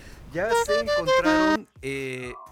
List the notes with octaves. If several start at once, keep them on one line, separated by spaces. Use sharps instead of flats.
A#4
D5
D5
C5
D#4